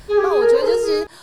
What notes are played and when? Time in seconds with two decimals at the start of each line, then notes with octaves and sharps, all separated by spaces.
0.08 G#4
0.18 G4
0.29 G#4
0.42 A#4
0.54 C5
0.62 G#4
0.66 A#4
0.83 G#4